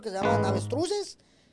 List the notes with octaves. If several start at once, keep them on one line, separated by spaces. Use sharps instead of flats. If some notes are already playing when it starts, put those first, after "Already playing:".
A1 G#2 G#3 B4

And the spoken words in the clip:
que se llaman avestruces,